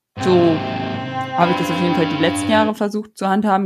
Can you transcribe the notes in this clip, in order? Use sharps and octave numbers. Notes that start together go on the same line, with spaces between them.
G#2 C3 C4
D4 B4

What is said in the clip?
so habe ich das auf jeden Fall die letzten Jahre versucht zu handhaben.